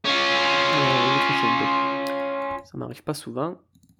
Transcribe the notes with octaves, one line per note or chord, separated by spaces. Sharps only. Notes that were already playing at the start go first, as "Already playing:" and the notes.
C#4 F4